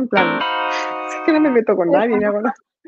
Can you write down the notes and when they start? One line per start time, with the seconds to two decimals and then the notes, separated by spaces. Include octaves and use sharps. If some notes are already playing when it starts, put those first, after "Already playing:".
0.17 A3 C4 D4 A#4
0.40 D#4 F#4 C5 F5 B5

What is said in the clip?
En plan, es que no me meto con nadie, ¿no?